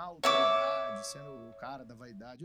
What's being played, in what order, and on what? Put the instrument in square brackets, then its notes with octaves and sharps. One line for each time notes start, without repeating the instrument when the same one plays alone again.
[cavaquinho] C#5 E5 D6